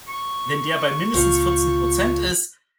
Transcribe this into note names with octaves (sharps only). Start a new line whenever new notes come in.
C#6
C#2 A#2 F3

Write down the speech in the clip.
Wenn der bei mindestens 14 Prozent ist,